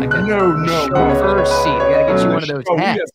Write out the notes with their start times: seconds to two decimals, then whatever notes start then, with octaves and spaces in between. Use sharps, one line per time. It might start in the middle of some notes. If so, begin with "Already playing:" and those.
Already playing: C#2 B2 G#3
0.11 F#6
0.39 E6
0.67 E6
0.95 C#2 C#3 G#3 B3 F#5
1.09 C#5
1.24 B4
1.38 C#5
1.51 B4
1.66 B4
1.80 C#5
1.94 D#5
2.08 B2 F#3 A3 C#4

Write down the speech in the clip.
like a- no, a no, no. seat. You got to get you one of those Show- We have